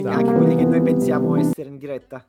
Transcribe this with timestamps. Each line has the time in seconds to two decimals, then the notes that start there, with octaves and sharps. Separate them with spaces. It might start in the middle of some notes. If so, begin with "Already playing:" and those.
Already playing: G3
0.13 C3 A#3
0.28 A#3
0.36 E3 B3
0.58 F2 B3
0.80 G3
1.02 C3
1.24 E3
1.37 D4